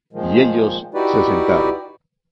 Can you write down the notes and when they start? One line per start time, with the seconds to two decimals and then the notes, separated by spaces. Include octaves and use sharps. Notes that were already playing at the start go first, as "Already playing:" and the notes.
0.13 A#2 D#3 F3 G#3
0.94 D#4 E4 F#4 G4 B4 D5